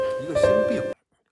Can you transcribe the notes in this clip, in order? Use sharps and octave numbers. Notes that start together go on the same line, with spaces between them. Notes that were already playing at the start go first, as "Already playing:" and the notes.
Already playing: C5
D5
C5